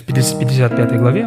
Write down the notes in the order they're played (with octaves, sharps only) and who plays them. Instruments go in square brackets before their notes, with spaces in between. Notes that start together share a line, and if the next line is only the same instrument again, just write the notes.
[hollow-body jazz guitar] G2 [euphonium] D#3
[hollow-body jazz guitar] A#3 E4 [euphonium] C4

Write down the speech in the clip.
в 55 главе